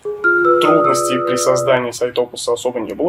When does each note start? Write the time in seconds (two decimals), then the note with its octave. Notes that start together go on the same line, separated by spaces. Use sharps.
0.05 G#4
0.24 F4 F6
0.45 B4 E6
0.65 D5 D#6
0.84 G#4 E6
1.04 F4
1.24 B4
1.45 D5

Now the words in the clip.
Трудностей при создании сайтопуса особо не было.